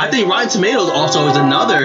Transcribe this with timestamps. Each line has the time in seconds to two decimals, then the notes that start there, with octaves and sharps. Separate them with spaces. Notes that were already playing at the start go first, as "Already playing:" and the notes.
Already playing: D4
0.10 C4 E4
0.35 F#3
0.60 C4 E4
0.87 C3 E4
0.99 F#4
1.12 G3 D4 F#4
1.25 F#4
1.38 C3 E4
1.55 F#4
1.63 G3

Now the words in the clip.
I think Rotten Tomatoes also is another.